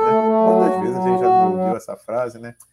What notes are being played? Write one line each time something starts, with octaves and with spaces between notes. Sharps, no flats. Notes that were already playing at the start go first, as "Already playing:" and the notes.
Already playing: A4
A3
A3
F#3
F#4
F#3
F#3
F#4
F#4
F#3
F#3